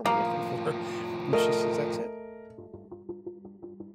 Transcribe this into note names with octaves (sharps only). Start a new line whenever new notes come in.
A2 F3 A#3
A3 A#4 D#5 F5